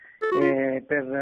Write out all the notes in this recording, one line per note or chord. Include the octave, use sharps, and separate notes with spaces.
A4
F#4
F4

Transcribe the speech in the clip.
eh, per